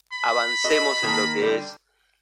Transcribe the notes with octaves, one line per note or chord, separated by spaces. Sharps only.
B5
F#4 A4 D#5
D#3 A#3 A5
D3 G3